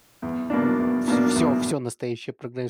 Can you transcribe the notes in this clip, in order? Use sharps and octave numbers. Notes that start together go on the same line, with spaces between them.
E2
B2 A#3 D4
E2
B2 A#3 D4
E2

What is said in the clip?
все, все настоящее программирование.